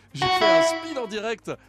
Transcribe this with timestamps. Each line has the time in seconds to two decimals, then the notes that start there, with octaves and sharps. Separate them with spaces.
0.22 F#4
0.41 E4